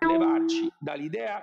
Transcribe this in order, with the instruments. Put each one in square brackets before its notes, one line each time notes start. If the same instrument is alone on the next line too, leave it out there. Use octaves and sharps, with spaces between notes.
[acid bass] E4